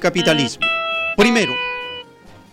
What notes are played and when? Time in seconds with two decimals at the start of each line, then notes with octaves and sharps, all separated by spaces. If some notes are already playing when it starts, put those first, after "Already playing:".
0.18 A#3
0.62 E5
1.21 B3
1.42 B4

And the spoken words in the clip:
capitalismo. Primero,